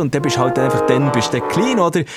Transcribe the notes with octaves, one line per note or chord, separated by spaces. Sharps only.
G#1 F4
C4 D#4 G#4 A#4
D3 E3 F#3 D4
D#2 D4 F#4 A4 B4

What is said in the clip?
Und dann bist du halt einfach, dann bist du klein, oder?